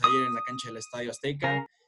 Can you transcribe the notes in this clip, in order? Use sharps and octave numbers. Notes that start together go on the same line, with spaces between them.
D#6
C#3 A#4 A#5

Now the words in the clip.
ayer en la cancha del Estadio Azteca,